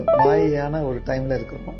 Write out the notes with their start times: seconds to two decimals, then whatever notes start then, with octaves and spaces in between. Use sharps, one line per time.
0.08 E5
0.14 D5
0.19 A5
0.25 G#4